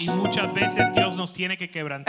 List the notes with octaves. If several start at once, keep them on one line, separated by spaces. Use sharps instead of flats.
D3 F#3 B3 F#5
F5
F5
F#5
F#5
F5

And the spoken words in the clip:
Y muchas veces Dios nos tiene que quebrantar.